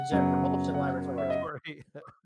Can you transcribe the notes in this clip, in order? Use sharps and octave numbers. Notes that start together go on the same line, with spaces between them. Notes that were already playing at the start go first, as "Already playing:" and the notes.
Already playing: F#5
F#2 C#3 F#3 B3
F#5
E5
D#5